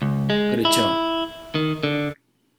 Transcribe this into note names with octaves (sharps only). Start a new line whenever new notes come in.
C#2
G#3
E4
D#3
D3